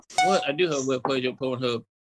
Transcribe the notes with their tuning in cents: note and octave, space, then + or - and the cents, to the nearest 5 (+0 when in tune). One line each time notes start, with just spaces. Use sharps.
F#5 +0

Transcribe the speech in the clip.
what I do have a web page on Pornhub.